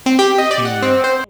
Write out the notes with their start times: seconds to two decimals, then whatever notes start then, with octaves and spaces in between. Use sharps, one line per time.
0.06 C4
0.19 G4
0.38 D#5
0.51 D5
0.65 F#5
0.82 C4
1.04 C5